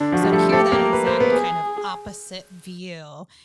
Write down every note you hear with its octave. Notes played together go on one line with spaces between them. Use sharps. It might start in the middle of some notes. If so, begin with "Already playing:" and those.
Already playing: D3 D4
F3 F4 F#4
G3 G4
A3 A4
A3 G4 A4
A#3 A#4
B4
C5
B3 B4
G#4